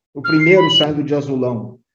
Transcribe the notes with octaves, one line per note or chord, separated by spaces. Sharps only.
F6
C7
B5
F#7